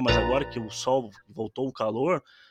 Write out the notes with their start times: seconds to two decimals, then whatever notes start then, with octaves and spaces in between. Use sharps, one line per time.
0.08 A#1 A#2 B4 A#5 A6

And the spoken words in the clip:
Mas agora que o sol voltou o calor,